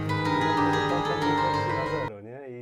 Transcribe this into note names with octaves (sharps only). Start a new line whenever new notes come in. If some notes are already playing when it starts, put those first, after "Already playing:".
Already playing: G#2 D#3
B4
G2 A#4
G#4
D3 G4
G#4
G2 G#4
A4
D3 A#4
C5
G#2 C5
B4
A#4